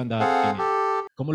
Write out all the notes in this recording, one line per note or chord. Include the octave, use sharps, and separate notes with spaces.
C4 G#4 A4 F5 F#5
G4 A4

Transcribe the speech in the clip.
andad en Él. ¿Cómo